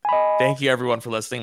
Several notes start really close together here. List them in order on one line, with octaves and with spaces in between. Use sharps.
G#5 B5 D#5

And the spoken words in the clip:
thank you everyone for listening.